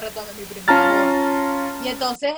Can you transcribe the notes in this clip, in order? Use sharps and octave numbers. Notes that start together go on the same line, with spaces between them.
C#4 F4 A5 A#5 F6 A6